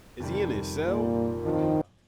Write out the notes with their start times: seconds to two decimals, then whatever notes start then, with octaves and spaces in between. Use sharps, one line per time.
0.20 F2 C3 D#3 G3
0.83 A#2
1.45 G2 D#3 F3 C4 F4